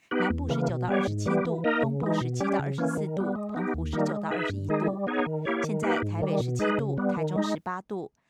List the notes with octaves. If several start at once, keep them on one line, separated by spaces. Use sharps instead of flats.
B3 D#4 G4 B4
E2
C#3 E3 A#3
B2
G3 B3 G4 C#5
G#2
E3 G3 B3 G4
E3
A#3 D#4 A#4 D#5
C#3
E3 G#3 D#4
B2
G3 C#4 G4
C#3
E3 A#3 C#4
D#3
G3 B3
G#3
B3 D#4 G4
D#2
D#3 G3 A#3 D#4
G#3
D#4 G#4 B4 E5
G2
D#3 G#3 D#4 G#4
G3
B3 D#4 G#4 C#5
D#3
A#3 E4 G4 C#5
D#3
A#3 D#4 G4 B4
G#2
D#3 G3
B2
G#3 D#4 G#4 B4
C#3
G3 B3
D#3
G#3 D#4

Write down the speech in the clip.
南部十九到二十七度，东部十七到二十四度，澎湖十九到二十一度。现在台北十七度，台中十八度，